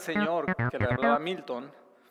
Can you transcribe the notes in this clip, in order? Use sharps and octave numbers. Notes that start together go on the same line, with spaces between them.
G#3
F#3
A#2
B2
G#2
B2
A#3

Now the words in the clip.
Señor que le hablaba Milton